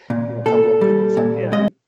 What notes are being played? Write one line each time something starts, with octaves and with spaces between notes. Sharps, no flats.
A#2
A#2 A4
G3
A#2
G#3 D#5